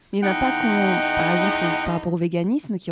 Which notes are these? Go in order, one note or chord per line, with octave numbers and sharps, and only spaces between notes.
E2 D#4 F#5 G5